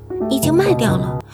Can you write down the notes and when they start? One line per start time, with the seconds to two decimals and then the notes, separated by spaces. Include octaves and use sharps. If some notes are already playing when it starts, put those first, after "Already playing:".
0.10 F#4
0.20 A3 G4
0.43 C#2
0.66 B2
0.88 C#2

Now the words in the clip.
已经卖掉了。